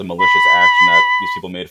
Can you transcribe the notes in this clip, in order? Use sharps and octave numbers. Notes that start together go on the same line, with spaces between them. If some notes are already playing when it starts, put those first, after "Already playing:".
B5